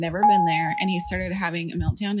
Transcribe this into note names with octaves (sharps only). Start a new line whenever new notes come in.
G#5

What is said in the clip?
never been there, and he started having a meltdown.